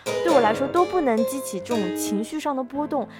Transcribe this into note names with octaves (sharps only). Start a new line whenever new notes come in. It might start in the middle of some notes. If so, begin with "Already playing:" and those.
G#3 A#4 B4 D#5
E2 G#2 C#3 G3 C#4 F5
G#4 D5
C5
D#4 G#4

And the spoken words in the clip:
对我来说都不能激起这种情绪上的波动。